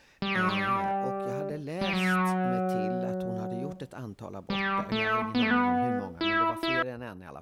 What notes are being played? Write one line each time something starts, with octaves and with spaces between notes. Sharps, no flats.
G3
F#3
G3
G3
F#3
G3
A3
B3
A3
B3
E4
E4